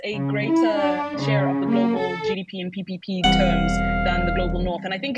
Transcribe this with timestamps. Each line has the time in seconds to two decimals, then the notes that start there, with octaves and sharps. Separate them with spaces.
0.12 C#3
0.44 E4
0.76 D4
1.20 C#3
1.68 A#3
1.99 A4
3.24 E1 E3 G3 C4 F5 F#5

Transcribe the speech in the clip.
a greater share of the global GDP and PPP terms than the global north. And I think